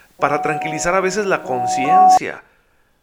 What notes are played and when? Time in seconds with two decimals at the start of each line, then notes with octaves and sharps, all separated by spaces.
0.19 F#3
0.61 D#4
1.02 D#4
1.44 F#3
1.84 C#4 F#4